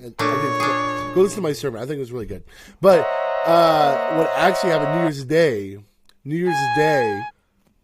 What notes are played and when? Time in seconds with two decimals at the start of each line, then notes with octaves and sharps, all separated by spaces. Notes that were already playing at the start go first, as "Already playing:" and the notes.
0.19 A#2 A3 D4 C#5
0.60 D4 G#4
2.93 C5 C#5 D#5 E5 F#5 A#5
6.47 G#5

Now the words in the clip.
And I could go listen to my sermon. I think it was really good. But uh, what actually happened New Year's Day, New Year's Day